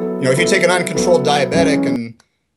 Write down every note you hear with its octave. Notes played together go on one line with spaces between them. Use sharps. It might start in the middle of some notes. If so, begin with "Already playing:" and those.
Already playing: F#3 B3 E4 A4
F#3 B3 E4 A4
F#3 B3 E4 A4
F#2 E3 G#3 C#4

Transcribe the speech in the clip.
you know, if you take an uncontrolled diabetic and